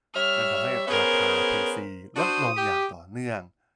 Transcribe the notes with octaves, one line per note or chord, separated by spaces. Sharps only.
G3 C#5 E5 F6
B3 C#4 G#4 A#4 C5
D4 F#4 C5 D#6
G4